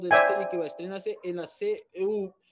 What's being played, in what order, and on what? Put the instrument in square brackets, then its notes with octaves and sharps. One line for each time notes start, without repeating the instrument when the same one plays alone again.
[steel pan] C5 D5 E5 G5 G#5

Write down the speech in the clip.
de la serie que va a estrenarse en la CU